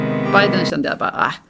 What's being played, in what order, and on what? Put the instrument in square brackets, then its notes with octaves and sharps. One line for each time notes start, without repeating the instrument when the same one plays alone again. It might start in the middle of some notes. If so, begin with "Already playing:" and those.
Already playing: [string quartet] C3 D#3 G#3 B3
G4